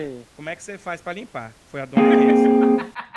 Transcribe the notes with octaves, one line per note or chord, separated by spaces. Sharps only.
A#3 C4 G#4